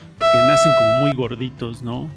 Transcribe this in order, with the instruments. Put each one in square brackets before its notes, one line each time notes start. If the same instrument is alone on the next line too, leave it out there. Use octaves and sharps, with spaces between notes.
[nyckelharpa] E5